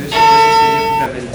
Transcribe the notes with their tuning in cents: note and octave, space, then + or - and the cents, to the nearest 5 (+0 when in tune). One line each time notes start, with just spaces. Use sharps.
A4 +40 E5 +0